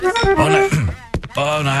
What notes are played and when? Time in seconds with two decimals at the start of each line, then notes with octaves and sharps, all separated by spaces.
0.01 F#4
0.12 A#4
0.23 G4
0.34 D#4
0.45 G4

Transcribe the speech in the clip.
Åh nej. Åh nej.